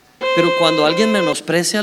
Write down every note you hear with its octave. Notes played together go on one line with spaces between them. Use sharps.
C5
C5